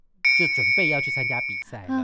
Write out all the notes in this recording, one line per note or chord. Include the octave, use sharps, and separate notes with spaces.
C#7 D7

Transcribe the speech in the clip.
就准备要去参加比赛了。